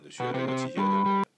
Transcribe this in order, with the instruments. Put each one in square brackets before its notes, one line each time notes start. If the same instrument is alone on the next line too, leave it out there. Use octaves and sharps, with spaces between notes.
[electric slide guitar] B2 B3 [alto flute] B4
[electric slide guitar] C3 C4
[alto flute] C5
[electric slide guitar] C3 C4
[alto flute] C5
[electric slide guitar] G2 G3 [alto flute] B5
[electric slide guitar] G3